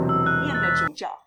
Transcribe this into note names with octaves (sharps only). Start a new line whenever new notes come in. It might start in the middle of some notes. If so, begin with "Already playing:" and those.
Already playing: E1 E2 C3 F#3 C4
E6
F#6
A6
B6
A6